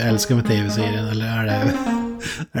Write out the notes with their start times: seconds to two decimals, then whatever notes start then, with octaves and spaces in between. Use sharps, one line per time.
0.09 G#3
0.45 G#3
0.69 G#3
0.80 A#3
1.51 C4
1.62 C#4
1.74 C4
1.86 A#3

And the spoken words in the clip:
älskar med tv-serien? Eller är det, är